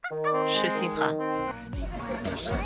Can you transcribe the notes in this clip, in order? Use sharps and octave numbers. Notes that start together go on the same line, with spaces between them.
D#3
C4
G#3
D#3
D#3
C4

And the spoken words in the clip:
是心寒。